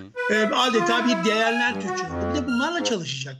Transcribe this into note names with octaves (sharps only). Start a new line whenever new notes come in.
B4
E5
D#6
F4
E4
E6
G#5
G2
F#4
F2
F6
G#2